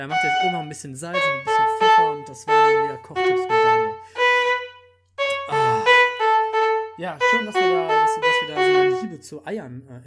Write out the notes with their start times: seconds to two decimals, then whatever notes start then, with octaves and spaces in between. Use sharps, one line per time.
0.11 F#5
1.14 C#5
1.47 A4
1.81 A4
2.48 A4
3.16 F#4
3.50 A4
4.17 B4
5.19 C#5
5.52 A4
5.86 B4
6.20 A4
6.54 A4
7.21 B4
7.55 F#4
7.89 A4
8.23 B4
8.56 F#4